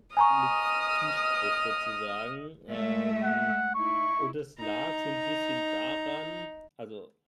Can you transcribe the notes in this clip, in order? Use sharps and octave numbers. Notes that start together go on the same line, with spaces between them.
D#5 G#5 A#5 C#6 D#6 F6
G#3 A3 E5
F#5
D#4 E4 C#6
D#4 A#5